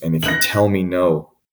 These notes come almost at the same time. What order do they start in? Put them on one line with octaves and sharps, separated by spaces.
F#7 F#6 A#6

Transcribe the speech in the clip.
And if you tell me no,